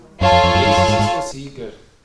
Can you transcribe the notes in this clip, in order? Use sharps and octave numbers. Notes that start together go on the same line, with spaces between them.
F#2 F4 A4 C#5 F5
F2
F2
F#2
G2
F#2
G#2
G#2